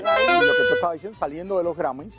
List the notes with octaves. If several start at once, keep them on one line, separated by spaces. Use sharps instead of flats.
E5
C5
F4
B4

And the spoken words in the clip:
Y lo que tú estabas diciendo, saliendo de los Grammys.